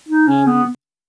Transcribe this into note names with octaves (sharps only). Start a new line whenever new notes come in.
D#4
C#4
B3